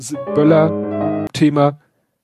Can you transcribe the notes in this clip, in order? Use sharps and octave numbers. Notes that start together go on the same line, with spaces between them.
C#5
G#3 D5
G#2
G#2
G#2
E5
D#3 D#5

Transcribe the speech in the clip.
Böller-Thema,